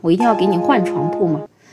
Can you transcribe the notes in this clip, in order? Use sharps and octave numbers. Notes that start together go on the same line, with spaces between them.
G#3 F4 G#5 A5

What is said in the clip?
我一定要给你换床铺吗？